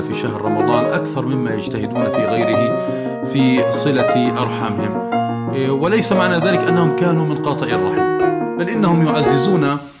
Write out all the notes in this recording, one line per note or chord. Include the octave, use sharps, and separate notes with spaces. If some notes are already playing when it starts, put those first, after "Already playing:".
Already playing: D#3 F#4
G#3
G#3
D#3 F4
D#3 F#4
D#5
G#3 C#5
D#3
D#3
G#3
F#3
C3
A#3
D#5
C3 C#5
D#5
F#3
F5
F#3
D#5
C3 D#5
F#3
C3
A#3
C3
A#3
A#2 C#5
G#3 C#5
G#3
D#5
G#3 F5
A#2
G#3
A#2
F#3
A#3
A#2 F5
A#2
F#3
A#3
A#2
A#3
C#5
A#2 D#5
A#2
D#5
A#2 F#4
A#3 F#4
A#3
D#3
D#3
D#3
D#3
F#3 F#4
D#3
F#4
D#3
F#4
D#3 F4
A#3
A#3
D#3
A#3
A#3
G#4
A#3 F#4
D#3